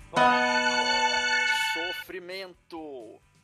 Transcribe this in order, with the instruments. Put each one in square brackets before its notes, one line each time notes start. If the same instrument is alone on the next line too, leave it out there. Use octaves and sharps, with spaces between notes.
[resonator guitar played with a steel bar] B3 D#5 [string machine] A5 F#6 C#7